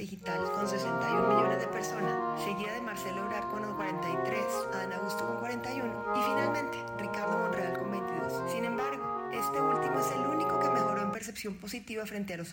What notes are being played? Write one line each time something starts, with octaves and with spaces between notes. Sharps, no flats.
F#3 A#4
F#4
G#4
C3 A#4
C5
A#3 A#4
C3 G#4
A#4
G#4
F4
F#3 F#4
G#4
D#3 F#4
A#3 F#4
F4
D#3
F4
F#3
C3
A#3
C3
D#3 D#4
F4
C3
F#4
A#3 C5
G#4
C3 A#4
G#3
A#2
A#2
G#3
G#3 G#4
A#4
A#2
A#4
A#2
G#3
F3 A#4
C3 F#4
A#3 F4
F4
F#4
C3
A#4
A#4
F3 C5
A#4
C#3
G#4
A#3 G#4
F#4
C#3
G#4
D#3 G#4
F#4
C3 A#4
G#4
F#3 G#4
C3
F3
A#2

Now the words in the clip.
digital con 61 millones de personas, seguida de Marcelo Ebrard con 43, Adán Augusto con 41 y finalmente Ricardo Monreal con 22. Sin embargo, este último es el único que mejoró en percepción positiva frente a los